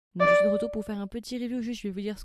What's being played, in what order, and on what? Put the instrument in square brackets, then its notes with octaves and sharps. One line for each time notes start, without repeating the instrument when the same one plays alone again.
[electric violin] D5